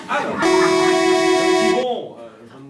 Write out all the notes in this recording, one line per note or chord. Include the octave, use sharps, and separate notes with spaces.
E4 F#4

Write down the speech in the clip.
Alors, je me dis, bon, euh,